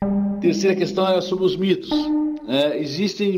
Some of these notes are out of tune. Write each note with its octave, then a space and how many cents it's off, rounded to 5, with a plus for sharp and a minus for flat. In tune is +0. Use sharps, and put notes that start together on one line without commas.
G3 +45
D#4 -40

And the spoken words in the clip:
terceira questão era sobre os mitos. É, existem